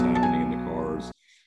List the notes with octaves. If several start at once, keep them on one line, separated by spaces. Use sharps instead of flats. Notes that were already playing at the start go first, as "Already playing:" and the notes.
Already playing: B1 B2 F#3
A5
G#5